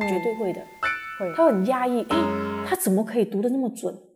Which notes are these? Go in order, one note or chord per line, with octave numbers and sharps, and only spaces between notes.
A5 C7
E6 F#6 A6 C#7 D7
F#2 G#3 A#5 E6 G7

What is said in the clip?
绝对会的，会他很压抑，哎，他怎么可以读的那么准？